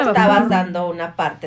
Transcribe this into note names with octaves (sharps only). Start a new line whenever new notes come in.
G#4
F#3
C4
A#3
F#3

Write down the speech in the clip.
estabas mejor- dando una parte